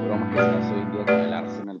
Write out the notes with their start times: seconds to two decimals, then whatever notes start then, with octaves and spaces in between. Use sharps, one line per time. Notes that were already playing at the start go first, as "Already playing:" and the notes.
Already playing: A2 B3
0.13 G2
0.32 B2
0.36 A2 A3 G4 B4 D5
1.07 A3 G4 B4 D5